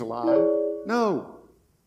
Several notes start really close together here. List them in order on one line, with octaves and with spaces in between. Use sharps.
E4 D5 C#5 G#4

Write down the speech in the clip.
alive. No.